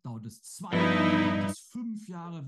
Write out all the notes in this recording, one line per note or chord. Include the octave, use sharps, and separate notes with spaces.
G2 F3 B3 D#4 E4 B4